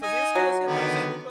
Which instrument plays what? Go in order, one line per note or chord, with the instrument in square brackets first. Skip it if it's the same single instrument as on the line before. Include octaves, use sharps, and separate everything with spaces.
[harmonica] D#4 D#5 G#5
[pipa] F#3
[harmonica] D3 D#3 B3